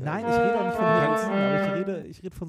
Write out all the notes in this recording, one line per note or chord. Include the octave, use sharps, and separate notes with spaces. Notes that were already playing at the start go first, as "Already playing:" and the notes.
A#3
A3
G3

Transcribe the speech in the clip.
ne? Nein, Also, ich rede auch nicht von du Heroin, aber ich rede, ich rede von